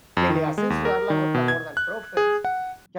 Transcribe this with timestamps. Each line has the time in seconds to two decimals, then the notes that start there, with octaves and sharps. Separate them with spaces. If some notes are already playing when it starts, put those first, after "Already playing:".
0.17 F2
0.29 D#3
0.58 G#3
0.70 D#2
0.85 A#4
1.10 D#3
1.34 B2
1.48 G#6
1.77 F#6
2.17 G#4
2.45 F#5